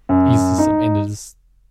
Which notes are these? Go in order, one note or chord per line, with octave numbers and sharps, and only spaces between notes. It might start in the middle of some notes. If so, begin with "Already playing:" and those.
F#2
D#4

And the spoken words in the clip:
Hm. Hieß es am Ende des